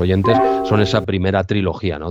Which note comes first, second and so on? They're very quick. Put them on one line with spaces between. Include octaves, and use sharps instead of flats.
F#4 E5 C#4 G4 A#4